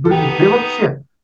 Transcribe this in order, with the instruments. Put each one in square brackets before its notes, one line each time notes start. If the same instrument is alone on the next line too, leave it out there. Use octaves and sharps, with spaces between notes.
[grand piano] A4
[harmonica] B3 D#4 [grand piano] G4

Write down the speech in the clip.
других, да и вообще